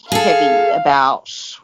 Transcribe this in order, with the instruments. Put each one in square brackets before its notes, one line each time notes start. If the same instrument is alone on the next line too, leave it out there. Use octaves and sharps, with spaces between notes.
[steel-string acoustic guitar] G#4 A4 [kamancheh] F5